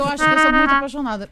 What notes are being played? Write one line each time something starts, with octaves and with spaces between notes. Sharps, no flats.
D#4
D#4
D#4
C#4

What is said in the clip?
eu acho que eu sou muito apaixonada.